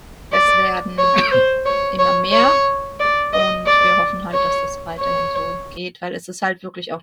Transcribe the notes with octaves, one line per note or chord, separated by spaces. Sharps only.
D5
C#5
C5
C#5
C#5
C#5
D5
D#5
D5
C#5
C#5